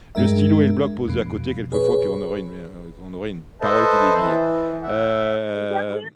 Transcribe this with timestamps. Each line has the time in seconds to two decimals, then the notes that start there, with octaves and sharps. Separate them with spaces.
0.15 G2 G#3 D4 A#4 E5
1.08 F2 B2
1.72 G#4 B4 C#5
3.60 A4 B4 C5 D#5 E5 A5
4.17 E3
4.83 E5 F#5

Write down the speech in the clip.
Le stylo et le bloc posés à côté, quelquefois, qu'on aurait, une, qu'on aurait une parole qui dévie. Euh,